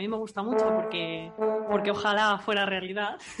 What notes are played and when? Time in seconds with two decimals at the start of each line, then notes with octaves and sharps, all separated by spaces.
0.51 A3
1.38 A3
1.67 G#3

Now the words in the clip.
mí me gusta mucho porque, porque ojalá fuera realidad,